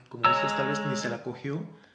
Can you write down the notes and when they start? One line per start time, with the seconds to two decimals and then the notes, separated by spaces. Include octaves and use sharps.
0.25 G#3 C#5 A#5 E6